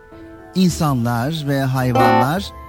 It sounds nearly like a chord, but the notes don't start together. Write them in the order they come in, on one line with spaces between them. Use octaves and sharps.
C4 F#4 D4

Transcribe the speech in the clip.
İnsanlar ve hayvanlar,